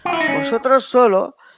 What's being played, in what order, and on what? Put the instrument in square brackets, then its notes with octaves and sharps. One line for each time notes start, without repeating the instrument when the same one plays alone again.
[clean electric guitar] F4
E4
D#4
C#4